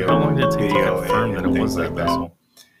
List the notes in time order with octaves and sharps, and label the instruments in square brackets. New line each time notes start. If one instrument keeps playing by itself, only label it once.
[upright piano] D2 C#3 E3 [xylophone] C#5 C#6
[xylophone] C#5 C#6
B5
C5 C6
B4 B5
[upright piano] F1 F2 C3
[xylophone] C6
B5